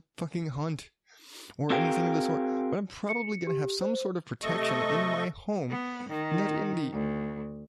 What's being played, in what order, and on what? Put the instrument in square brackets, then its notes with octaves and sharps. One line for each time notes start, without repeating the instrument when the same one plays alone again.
[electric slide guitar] C4 F#4 G#4 A#4 F5 G5
[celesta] C#7
G4
C5
[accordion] C3 A3 A4 D#5 C#6
[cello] B3
D#3
D2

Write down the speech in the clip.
to fucking hunt or anything of the sort, but I'm probably going to have some sort of protection in my home that in the